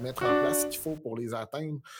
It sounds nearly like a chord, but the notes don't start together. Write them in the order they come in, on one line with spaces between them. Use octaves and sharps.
F#4 D5 D4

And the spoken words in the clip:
mettre en place ce qu'il faut pour les atteindre.